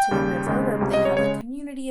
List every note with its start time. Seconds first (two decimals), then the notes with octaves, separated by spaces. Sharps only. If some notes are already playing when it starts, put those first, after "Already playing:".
Already playing: G5
0.11 D#2 C#3 G3
0.46 D#2 C#3 G#3
0.81 C#2 C3 G3
0.94 D#5
1.05 C#5
1.17 C#3 G#3 C#5